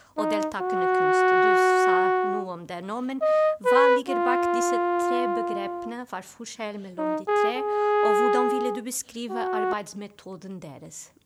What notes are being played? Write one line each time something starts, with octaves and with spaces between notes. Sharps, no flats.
D#4
F#4
D#5
B4
F4
D#4
G#4
G#4
F#4